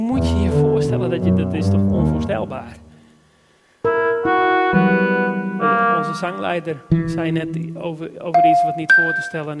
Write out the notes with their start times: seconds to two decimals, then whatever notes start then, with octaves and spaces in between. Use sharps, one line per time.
0.13 E2
0.51 D3
0.87 B2
1.20 F#2
1.57 G2
1.94 D#2
3.85 E4 A#4
4.25 E4 F#4
4.73 E3 F#3 G3 B3
5.61 A#3
6.91 E3
8.34 F5
8.90 G6